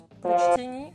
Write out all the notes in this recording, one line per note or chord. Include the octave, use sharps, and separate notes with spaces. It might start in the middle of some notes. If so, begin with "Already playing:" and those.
F3